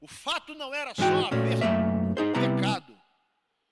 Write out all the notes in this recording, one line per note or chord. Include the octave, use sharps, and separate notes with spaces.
G#2 E3 G#3 D#4 F#4 G5
A#2 A3 C#4 F#4
F#2 B2 A3 A#3 E5
D#4 G#4 C5
C3 G3 B3 E4 A#5